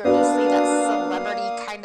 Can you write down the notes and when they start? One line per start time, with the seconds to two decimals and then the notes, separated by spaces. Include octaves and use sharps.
0.04 A#3 B3 D4 F#4 B4 D5 F5 D#6